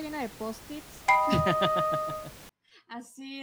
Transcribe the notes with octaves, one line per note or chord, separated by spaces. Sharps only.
D#5 G5 B5 C7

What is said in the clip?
llena de post-its. Así